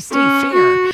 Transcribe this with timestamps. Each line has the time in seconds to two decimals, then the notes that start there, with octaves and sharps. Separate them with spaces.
0.12 C#4
0.53 F#4